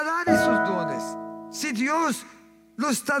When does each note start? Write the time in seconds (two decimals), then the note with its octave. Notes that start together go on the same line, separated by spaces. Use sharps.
0.27 A3 E4 D#5 F#5